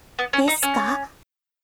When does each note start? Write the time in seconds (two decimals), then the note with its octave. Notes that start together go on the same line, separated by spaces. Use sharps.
0.19 B3
0.33 C#4
0.48 D#4
0.63 C#4